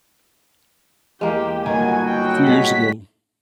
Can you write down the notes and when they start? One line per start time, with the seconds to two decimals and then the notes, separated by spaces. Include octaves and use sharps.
1.21 E2 G#3 A#3 G4
1.66 G1 B2 D#3 F#3 A#3 F#4 G#5
2.07 G5
2.47 G#3 G#4 B6